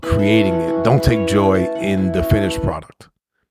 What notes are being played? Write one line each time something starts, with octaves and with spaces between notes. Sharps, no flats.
E3 B4
A4
C#4
A4
C#4 F#5
E3 F#4
F#4
E3
B4
C#4
C#5
C#4 E5
A3 A5
E3 F#5
E3 E4
F#4
C#4
A4
A3 B4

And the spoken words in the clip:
creating it. Don't take joy in the finished product.